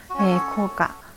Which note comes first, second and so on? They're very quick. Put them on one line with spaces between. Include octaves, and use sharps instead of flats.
F#4 C#4 C#5 A4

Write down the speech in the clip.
えー、効果